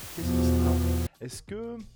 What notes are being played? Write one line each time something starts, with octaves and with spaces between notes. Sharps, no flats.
E2 B2 F3